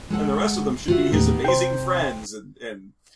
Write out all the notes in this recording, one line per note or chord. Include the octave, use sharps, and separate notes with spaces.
G#3 A4 F#5
F4 F#4 E5
D#2 A2 B3 D#4 G4
C3 C5 G5